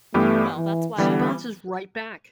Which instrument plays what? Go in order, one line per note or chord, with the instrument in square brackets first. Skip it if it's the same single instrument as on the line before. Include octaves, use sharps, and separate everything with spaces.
[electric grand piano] G2 E3 B3 G4 [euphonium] A3
[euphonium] E3
[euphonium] D3 [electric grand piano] E3 G3 B3